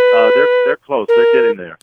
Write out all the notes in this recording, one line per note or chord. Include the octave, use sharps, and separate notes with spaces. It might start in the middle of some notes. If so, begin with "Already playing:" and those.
Already playing: B4
A#4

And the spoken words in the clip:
Uh, they're they're close. They're getting there.